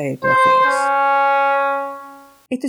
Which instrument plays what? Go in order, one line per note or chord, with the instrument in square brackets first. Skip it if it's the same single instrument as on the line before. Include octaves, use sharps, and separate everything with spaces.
[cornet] C5
C#4